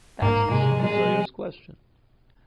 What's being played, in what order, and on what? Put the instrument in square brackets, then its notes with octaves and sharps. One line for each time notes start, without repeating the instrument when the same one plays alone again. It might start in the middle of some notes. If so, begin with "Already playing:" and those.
[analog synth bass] G#2 [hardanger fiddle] A#3
[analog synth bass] C3 [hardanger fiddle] G#3
[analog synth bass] F3
[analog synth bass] G3 [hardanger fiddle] G#3
[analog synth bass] F3